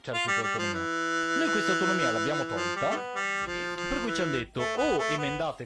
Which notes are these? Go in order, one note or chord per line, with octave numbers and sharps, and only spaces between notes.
F4
G3
G3
F3
E3
F3
G3
A3
B3
G3
F3
F3
E3
A3
B3
A3
B3